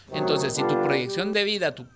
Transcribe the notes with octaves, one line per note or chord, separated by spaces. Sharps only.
C3 D#3 F#3 A3
D3 G3 B3 D4 F4
G3